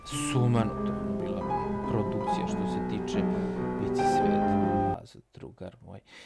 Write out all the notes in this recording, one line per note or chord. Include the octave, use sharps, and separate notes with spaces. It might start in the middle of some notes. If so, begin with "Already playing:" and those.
Already playing: D6
D3
G#3
C2
G#3
C3
F3
C2 B5
G#5
G#3 B5
C3 B5
F3
B5
B1 G#5
B1
B2
G3
B1
B1
B2
G3
G#1 G5
G#3
G2
F3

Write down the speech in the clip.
sumanuto ono bila produkcija što se tiče Bici svet, Laz, drugar moj.